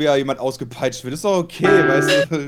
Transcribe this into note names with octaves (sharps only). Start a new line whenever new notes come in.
D3 E4 F#4 G4
C#5